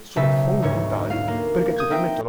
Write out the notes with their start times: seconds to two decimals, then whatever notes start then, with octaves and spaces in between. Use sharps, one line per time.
0.16 B1 C#3 E5 A5 B6
0.62 D2 G#2 C#5
1.10 F5
1.28 A#3
1.76 D#6 G6 G#6
1.90 C4 D#4 E5 G5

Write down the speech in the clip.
sono fondamentali perché ci permettono